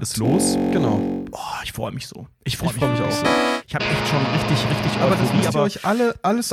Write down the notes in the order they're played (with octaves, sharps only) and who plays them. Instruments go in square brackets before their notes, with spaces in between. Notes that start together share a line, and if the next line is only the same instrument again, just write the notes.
[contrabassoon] F#1
[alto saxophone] D4
[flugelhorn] B3 [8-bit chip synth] C#4 E4 D#5
[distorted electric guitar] A#2 G#3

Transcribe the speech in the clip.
geht es los. Genau. Boah, ich freue mich so. Ich freue Ich mich, freu mich auch. so. Ich habe echt schon richtig, richtig Aber das Euphorie, müsst ihr aber euch alle alles